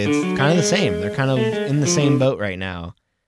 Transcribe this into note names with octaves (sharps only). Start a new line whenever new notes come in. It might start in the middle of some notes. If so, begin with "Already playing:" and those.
D3
F#3
G3
G3
G#3
A3
G#3
F3
D3